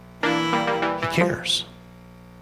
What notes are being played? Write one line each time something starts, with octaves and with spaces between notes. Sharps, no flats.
E3 A#3 D4 E4
G3 A#3
G3 A#3
E3 G3
E3
F3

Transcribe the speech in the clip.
He cares.